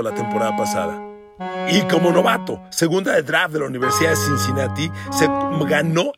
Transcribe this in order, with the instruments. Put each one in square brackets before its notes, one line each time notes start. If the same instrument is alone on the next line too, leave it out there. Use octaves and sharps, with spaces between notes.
[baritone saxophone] G#3
F#3
[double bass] G2 [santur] G#4 G#5 C6
[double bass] C#4
F#3